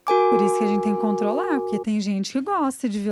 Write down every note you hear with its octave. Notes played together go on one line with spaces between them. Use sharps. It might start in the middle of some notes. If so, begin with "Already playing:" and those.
F#4 A#4 G#5 D6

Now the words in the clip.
Por isso que a gente tem que controlar, porque tem gente que gosta de ver